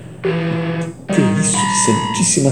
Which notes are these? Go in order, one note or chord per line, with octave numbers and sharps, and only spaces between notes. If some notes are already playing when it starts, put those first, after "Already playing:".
E3 F3 G4
D#3 G3
A#5 B5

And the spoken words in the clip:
O que é isso de Santíssima